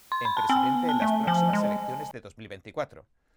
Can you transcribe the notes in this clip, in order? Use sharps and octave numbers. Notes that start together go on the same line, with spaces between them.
C6
B5
A5
C4 G#5
B3
A5
A3
F3 G#5
G#3